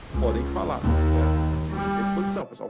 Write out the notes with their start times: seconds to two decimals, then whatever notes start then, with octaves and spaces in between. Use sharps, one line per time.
0.13 C#2
0.83 D#2
1.75 G3